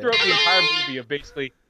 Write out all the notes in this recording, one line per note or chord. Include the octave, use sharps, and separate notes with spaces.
F4
G4
C4
F4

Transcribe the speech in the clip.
throughout the entire movie of basically,